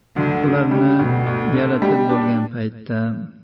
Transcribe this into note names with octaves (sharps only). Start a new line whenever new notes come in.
D2 D3
D2
G3
D2 B2
D2
D3
G3
D4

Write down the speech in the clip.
Ularni yaratib bo'lgan paytda